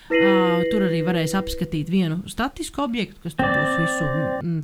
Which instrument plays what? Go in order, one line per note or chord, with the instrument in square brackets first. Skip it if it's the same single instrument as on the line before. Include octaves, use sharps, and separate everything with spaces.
[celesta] E4 B4 A#6 C7 D#7 F#7
[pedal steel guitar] C4 D5